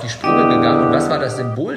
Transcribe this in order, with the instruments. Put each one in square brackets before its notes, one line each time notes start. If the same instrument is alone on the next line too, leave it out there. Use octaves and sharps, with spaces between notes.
[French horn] E2 [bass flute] D3 [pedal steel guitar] G4 [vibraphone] D#5 D#6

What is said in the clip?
die Sprünge gegangen. Und was war das Symbol